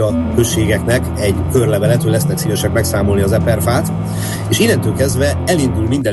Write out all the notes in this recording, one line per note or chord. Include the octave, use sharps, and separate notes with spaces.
E2 B3
B2 A3
E2 F3
B2
E2
B2
F2
D3
D3
D3 F3
E3
D3
F3
D3
C3
F2
C3
F2 G#3
C3 F3
F2 E3
G#2 E3
G#2
G#2
G#2
G#2
G#2
C3 F3
F2
F2
C3
F2
F2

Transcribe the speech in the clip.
a községeknek egy körlevelet, hogy lesznek szívesek megszámolni az eperfát, és innentől kezdve elindul minden